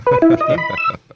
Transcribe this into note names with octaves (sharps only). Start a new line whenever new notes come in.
B4
E4
D#5
B5
E6